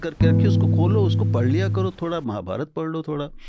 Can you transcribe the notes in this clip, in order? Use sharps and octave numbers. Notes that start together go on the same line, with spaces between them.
G#2 E3 B3